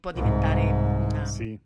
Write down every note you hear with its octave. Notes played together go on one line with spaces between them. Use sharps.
C2 G#2